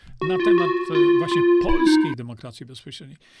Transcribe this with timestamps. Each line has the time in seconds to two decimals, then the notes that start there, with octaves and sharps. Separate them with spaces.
0.21 F#4
0.40 F4
0.58 F#4
0.95 F4
1.32 F4
1.69 E4
1.87 D#4